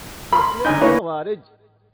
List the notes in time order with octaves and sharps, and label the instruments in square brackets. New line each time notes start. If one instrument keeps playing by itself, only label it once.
[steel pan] A#4 [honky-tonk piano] B5 C6
[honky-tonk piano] D3 G6 [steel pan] D#4 D#5 G#5
[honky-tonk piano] A#3 [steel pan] E4 B4 C#5